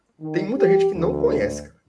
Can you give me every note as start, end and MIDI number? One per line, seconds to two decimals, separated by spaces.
0.21 0.44 51
0.58 0.89 67
0.95 1.61 38